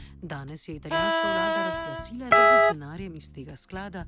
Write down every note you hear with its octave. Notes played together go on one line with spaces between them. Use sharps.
E4
G#4 E5